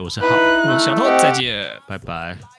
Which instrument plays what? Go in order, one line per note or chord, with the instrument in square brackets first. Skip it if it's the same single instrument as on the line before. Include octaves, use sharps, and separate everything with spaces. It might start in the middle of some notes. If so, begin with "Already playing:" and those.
[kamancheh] D#4 F#6 [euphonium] E4 [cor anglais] B4
[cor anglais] A3
[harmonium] C4 D#5 [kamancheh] G4 F#5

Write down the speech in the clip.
我是浩，我是小偷，再见，拜拜。